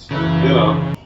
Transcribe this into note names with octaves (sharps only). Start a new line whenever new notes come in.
F#1 C#3 E3